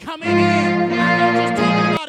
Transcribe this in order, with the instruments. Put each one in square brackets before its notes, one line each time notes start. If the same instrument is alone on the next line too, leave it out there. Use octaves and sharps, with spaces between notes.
[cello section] G#2 F3 G#3 F4
A#2 F3 A#3 F4
A#2 F3 G#3 G#4